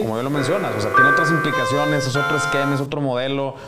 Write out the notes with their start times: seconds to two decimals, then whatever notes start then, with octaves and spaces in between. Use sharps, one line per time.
0.34 F#2 C3 E3
0.94 D6 G6
1.53 C5
2.14 C4 A4 F5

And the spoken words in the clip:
como bien lo mencionas, o sea, tiene otras implicaciones, es otro esquema, es otro modelo,